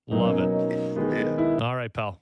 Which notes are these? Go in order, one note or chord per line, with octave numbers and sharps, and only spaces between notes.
B2 F#3 A#3 D#4
C#4
D#4
D#3 G#3 B3
E4